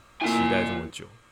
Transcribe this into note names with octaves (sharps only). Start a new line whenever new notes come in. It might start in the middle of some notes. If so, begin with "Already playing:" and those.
A#3 E4 F4 G#5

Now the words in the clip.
期待这么久，